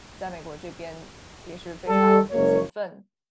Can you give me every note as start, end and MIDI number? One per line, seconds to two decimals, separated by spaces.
1.89 2.18 55
1.89 2.18 69
2.32 2.59 30
2.32 2.59 56
2.32 2.59 58
2.32 2.59 66
2.32 2.59 73